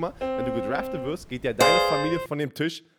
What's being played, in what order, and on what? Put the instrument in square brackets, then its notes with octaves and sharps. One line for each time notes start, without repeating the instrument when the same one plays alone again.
[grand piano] C4
[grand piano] G#4 D5 F5 [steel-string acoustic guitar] C5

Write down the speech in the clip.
mal, wenn du gedraftet wirst, geht ja deine Familie von dem Tisch